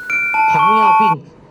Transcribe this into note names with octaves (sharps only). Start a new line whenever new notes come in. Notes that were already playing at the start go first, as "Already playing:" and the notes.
Already playing: F#6
F6 D7
A5
C#6
A5